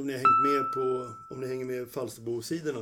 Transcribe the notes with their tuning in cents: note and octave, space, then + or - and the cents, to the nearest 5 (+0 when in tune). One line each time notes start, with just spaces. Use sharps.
E6 +5